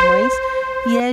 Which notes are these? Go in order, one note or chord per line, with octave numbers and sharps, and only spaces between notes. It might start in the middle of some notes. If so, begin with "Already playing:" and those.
Already playing: C5